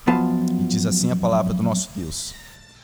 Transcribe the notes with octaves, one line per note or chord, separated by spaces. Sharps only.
F#2 F3 B3 F4 A5